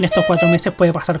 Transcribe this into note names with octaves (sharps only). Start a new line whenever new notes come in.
D#5
E5